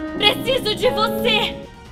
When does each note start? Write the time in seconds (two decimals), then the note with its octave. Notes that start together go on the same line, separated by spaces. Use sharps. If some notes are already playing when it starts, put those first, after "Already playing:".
Already playing: D#4
0.14 B2 F#3 C#4 E4
0.37 C#2
0.61 B2 F#3
0.84 A2 C#4
1.08 E3 A3
1.31 C#2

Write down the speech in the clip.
preciso de você!